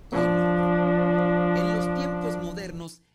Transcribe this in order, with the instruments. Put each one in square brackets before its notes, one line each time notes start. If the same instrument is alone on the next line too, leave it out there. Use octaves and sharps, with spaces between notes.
[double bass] F3 D4